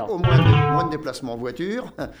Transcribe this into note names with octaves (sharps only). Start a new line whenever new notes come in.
B2
C3
E3
A2
D3